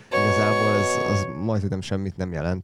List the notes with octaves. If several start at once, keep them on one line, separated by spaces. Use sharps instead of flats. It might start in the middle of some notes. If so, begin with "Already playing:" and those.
B2 C#5